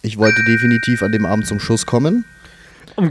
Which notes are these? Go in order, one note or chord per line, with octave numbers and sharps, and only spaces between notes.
F#6 G6 A#6 D7